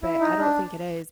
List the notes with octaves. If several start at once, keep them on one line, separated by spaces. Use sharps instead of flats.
E4
D#4
D4